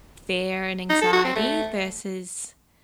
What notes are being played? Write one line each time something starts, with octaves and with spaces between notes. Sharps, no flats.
D#4
A4
F#4
C4
A3